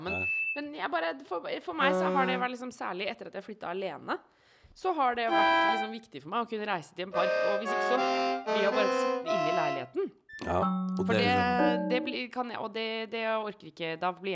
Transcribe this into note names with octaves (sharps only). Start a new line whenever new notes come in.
E7
F#3
E4 G5
C5 D5 D#5
G#3 F#4 C#5
C4 G4 F5
A3 D#5
B3 C4
F4 E5
A6
F#3 G5 C#6 E6
D#4 C#5 D5